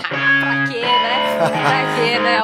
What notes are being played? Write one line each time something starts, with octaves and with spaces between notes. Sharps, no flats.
C#3 C#5
D2 B5
D#3 G#3
G#2 G#3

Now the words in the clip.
Ah, pra quê, né? Pra quê, né?